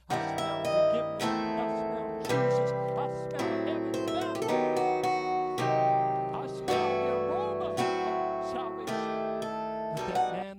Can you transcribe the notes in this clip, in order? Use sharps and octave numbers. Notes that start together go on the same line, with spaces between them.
G2 D#3 G3 C4 E4 F#5
E5
D#5
E2 D#3 A3 C4 E4 A4
A4
C3 E3 G3 C4 B4
A2 F#3 C4 E4
C5
E5
C5
G4
A4
D#3 F#3 B3 D#4 G4
F#4
F#4
C3 D#3 F#3 C4 D#4 G4
G2 E3 A3 E4 F#4
A2 F#3 C4 E4 F#4
D#3 A3 E4 G4
A4
B2 G3 D#4 A4
F#5